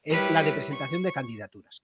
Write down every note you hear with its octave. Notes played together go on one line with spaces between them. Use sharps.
G3 E4 G4 A#4 B4 C#5
C#6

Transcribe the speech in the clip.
Es la de presentación de candidaturas.